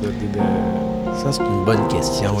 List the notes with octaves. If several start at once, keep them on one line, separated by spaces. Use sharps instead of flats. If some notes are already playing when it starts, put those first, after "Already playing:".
Already playing: F#2 C#3 F3 A#3
C3 D#3 F#3 A3 C4
F4
F4
F4
E2 C3 D#3 E4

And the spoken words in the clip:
là, de- de- Ça, c'est une bonne question.